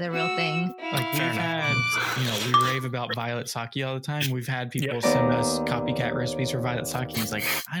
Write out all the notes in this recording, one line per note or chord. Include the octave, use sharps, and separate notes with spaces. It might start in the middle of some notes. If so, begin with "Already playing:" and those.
F#4 E6
E4 F5
D6 F#6
D6
D#2 B3 D5 A#5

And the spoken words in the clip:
the real thing. Like Fair we've enough. had, you know, we rave about violet sake all the time. We've had people Yep. send us copycat recipes for violet sake. And it's like, I